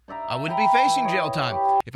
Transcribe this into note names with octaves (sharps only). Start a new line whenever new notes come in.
D#4 D5 E5 A#5
G5 A#5 B5
E3
C#5 D#5
G4 B5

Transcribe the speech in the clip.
I wouldn't be facing jail time. If